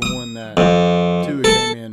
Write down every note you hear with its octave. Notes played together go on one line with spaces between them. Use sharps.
D#6
F2
A4